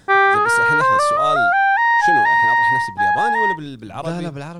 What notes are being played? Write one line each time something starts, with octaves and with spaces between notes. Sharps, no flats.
G4
G#4
A#4
C5
D5
D#5
F5
G5
A#5
G#5
A#5
G#5
G#5
A#5